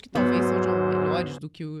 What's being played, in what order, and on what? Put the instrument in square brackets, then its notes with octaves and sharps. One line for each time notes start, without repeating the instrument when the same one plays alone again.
[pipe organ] E2 G#2 C5 [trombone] F#3 [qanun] B3